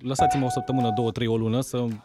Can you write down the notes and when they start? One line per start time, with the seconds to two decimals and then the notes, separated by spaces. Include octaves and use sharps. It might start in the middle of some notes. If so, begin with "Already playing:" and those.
0.19 F#5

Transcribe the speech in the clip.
Lăsați-mă o săptămână, două, trei, o lună să